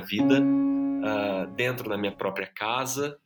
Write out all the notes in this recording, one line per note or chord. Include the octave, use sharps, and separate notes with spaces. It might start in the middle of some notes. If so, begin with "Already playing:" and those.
C#3 C#4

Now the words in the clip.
vida uh, dentro da minha própria casa.